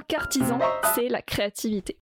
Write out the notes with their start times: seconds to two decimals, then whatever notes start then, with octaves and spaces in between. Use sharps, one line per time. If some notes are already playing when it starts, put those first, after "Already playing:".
0.18 F6
0.40 C3
0.60 C5 D#5 E5 A#5 C#6
0.83 E5 A5 D#6 F#6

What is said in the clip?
qu'artisans, c'est la créativité.